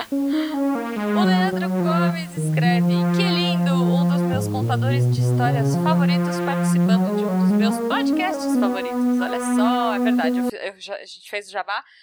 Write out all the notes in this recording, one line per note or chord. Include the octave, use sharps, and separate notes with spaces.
C#4
D#4
C#4
A#3
G#3
F#3
F#3
F3
D#3
F3
G#2
A#2
B2
B2
C#3
F3
F#3
G#3
F#3
G#3
A#3
C#4
D#4
C#4
B3
B3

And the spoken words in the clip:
O Leandro Gomes escreve: Que lindo! Um dos meus contadores de histórias favoritos participando de um dos meus podcasts favoritos. Olha só, é verdade, eu eu a gente fez o jabá,